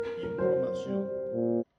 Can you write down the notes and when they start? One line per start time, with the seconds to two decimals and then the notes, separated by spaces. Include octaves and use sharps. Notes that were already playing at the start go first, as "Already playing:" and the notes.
Already playing: A#4
0.23 A#4
0.38 F#3 C5
0.86 G3
1.33 A#2